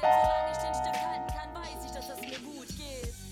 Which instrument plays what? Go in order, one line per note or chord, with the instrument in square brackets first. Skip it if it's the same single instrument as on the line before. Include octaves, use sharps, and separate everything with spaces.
[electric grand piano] D#5 F5 F#5 A5 A#5